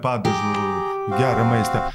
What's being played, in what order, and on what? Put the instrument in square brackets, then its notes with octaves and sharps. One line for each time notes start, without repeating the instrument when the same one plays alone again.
[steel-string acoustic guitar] G4 [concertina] G#4 A#5
[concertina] C4 F#4 F5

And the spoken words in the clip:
padažų gerą maistą.